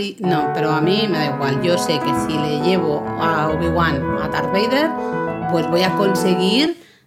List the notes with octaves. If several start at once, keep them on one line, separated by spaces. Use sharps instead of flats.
D3 F#4
A3
A3
D3
G#3
G#3
B3
C#3
B2 G#4
G#3
B3
B3
B3 E4
G#2
B3
B3
F#3 A4
A2
A2
A2
G#3 B4
D3 B4
E2 C#5
E2 C#5
E3 B4
E3 C#5
B4
G#2
C#5
G#2 B4
B3 C#5
B4
G#3
G#3
B3
A3 B4
E3 B4
A2 E5
E3 F#5
B3 E5
B3 D5
E3 B4
B3 B4
F#3 A4
F#3
F#3